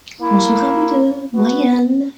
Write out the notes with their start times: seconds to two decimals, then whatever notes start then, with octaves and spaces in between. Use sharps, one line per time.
0.21 A#3 E4
1.35 B3 F#4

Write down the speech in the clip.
Bonjour à vous deux, moyenne.